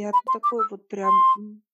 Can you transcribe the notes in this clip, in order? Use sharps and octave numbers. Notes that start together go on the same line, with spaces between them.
B5
C6
D6
E6
C6